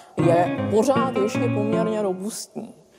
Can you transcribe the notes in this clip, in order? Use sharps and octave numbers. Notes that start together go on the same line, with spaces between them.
C3 D#3 F4
D#4
C#4
G#2 C4
F3 A#3
C4
A#2 C#4
F3